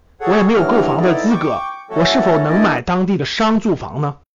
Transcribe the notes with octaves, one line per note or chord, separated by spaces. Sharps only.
F#4 G#4 A4 C#5 F#5
G2 E3 F#3 F6
E3 B3 D#4 E4 A4 D5
G5 C#6 D6
E3 F#3 A3 C#4 F#4 A4
E3 A#3 D4 E4 D5 D#5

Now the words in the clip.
我也没有购房的资格，我是否能买当地的商住房呢？